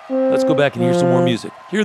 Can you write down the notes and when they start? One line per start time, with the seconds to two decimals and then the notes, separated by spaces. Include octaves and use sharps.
0.11 C4
0.79 F3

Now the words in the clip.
Let's go back and hear some more music. Here